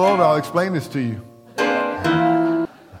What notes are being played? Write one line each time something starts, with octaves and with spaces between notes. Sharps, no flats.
A#2 C#4 F5
A#3 C4 D4 G#4 B4 C5
E3 F3 A#3 E4